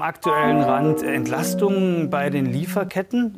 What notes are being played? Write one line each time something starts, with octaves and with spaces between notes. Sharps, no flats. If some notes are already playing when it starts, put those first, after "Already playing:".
D#5 A5 C#6
B3 G4 D5 F5
D#4 A#4
F#3 C#5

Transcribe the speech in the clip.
aktuellen Rand Entlastungen bei den Lieferketten,